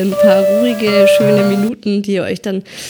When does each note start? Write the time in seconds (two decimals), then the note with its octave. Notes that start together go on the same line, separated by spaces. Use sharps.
0.12 D5
0.31 E5
0.69 E4
0.87 G3
1.20 C#3
1.38 A#3
1.53 F5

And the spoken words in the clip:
ein paar ruhige, schöne Minuten, die ihr euch dann